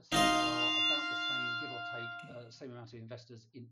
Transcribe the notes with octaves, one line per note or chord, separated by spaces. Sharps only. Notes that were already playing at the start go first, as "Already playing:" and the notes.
D#4 F4 D#5 F5